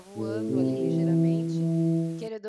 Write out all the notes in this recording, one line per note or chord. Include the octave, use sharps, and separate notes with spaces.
A2
C3
E3
E3